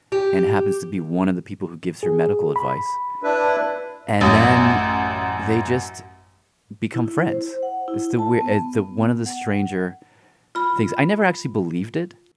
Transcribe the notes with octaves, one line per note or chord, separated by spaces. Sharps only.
G4
G#4
B5
D4 E4 B4
A1 F#2 D#6
E4
C5
F#5
E4
A5
B3
F#5
F4 B5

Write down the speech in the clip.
and happens to be one of the people who gives her medical advice. And then they just become friends. It's the weird, it's the one of the stranger things. I never actually believed it.